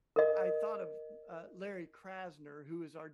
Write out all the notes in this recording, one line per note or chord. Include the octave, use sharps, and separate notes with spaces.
A#4 D#5